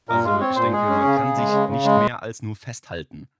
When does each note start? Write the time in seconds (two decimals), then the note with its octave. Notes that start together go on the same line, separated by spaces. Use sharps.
0.09 A#2 A#4
0.24 G#3 F4
0.40 C4 C#5
0.56 A#2 C5
0.72 G#3 G#4
0.89 C#4
1.04 C#3
1.20 C#3
1.37 G#3
1.52 C#3
1.69 C#3
1.84 G#3